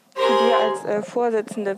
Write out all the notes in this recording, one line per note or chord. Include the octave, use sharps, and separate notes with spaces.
G4 G#4 A#4 C5 C6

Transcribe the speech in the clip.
zu dir als äh, Vorsitzende.